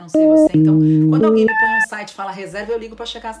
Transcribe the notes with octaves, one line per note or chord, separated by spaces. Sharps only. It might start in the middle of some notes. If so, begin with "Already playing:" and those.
D#4
D#3
A3
A5